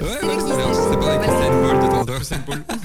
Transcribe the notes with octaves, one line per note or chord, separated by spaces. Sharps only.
G3 A4
G3
C5
F2 A4
A#4
G3
F2 D#5
F2 C5
C3 A4
G3 G4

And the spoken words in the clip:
on Ouais, ouais, c'est pas avec le Saint. Paul de temps en temps.